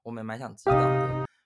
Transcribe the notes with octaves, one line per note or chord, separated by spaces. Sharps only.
C3 D#4 G4 F5 D#6